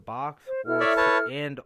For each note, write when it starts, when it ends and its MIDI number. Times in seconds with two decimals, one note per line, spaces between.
0.46 0.61 72
0.66 1.25 64
0.66 1.25 69
0.66 1.25 89
0.80 0.93 73
0.80 0.93 74
0.80 0.93 76
0.97 1.18 71
0.97 1.18 73
0.97 1.18 81